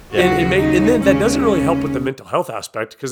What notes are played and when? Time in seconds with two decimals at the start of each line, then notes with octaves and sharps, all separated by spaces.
0.14 D#2 C#3 F#3 F#4
0.58 D#4
1.00 D#2 C#3 G#3 C#4
1.44 C#4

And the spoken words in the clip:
Yeah. And, and make and then that doesn't really help with the mental health aspect because